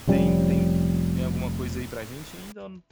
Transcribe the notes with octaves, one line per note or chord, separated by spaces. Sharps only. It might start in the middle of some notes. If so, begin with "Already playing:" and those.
F1 F3 G3 C#4